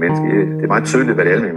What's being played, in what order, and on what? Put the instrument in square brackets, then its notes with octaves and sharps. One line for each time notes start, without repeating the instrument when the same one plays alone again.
[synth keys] D#3